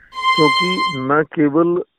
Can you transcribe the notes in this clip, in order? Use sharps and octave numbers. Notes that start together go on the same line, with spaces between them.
C6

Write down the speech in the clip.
क्योंकि न केवल